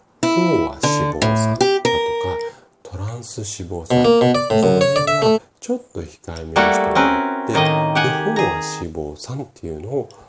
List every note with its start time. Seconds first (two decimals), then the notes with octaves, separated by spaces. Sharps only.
0.23 E4
0.83 D3
1.22 A2
1.61 G4
1.85 A#4
3.91 B2
4.05 A#3
4.21 B2
4.35 D5
4.50 A2
4.63 F#2
4.81 C#5
4.96 D5
5.08 E5
5.22 A3
6.56 G3 A3 A#3 E4 F#4 A4
6.95 C4 C#4 A#4 B4
7.54 A2 D#3 A#3 D#5
7.95 G4 F#5 G#5
8.36 G#4 A#5